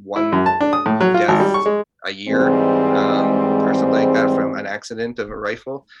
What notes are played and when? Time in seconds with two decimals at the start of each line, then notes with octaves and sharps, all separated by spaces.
0.16 E4
0.32 F#2
0.46 A5
0.61 D4
0.73 D#6
0.86 A2
1.00 F#3
1.14 F4
1.28 G#1
1.40 G3
1.54 C#6
1.66 G#3
2.28 G#2 E3 G3 G#3 C4